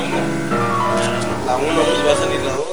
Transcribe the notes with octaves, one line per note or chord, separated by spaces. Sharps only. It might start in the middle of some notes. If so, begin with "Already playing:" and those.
Already playing: C#2 C#3 E3 G3
C#2 C#3 E3 G3
B1 A#2 G3 A#3 E6
D6
C#6
B5
D5
B1 A#2 G3 A#3 E5
E1 D2 D3
E1 D2 D3 E5
D5
B4
D5
F#1 E2 B2 C#5